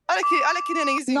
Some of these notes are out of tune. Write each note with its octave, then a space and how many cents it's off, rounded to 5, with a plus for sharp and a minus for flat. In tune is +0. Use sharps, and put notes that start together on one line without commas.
D6 -15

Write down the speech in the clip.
Olha que, olha que nenenzinho.